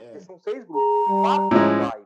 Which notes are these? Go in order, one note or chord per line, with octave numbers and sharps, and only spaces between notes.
G#4 A#5
G3
A2 F3 G#3 C#4